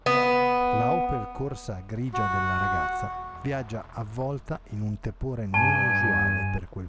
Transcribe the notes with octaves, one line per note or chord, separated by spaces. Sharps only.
B3
F#4
G2 G#5 A5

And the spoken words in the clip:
La Opel Corsa grigia della ragazza viaggia avvolta in un tepore non usuale per quel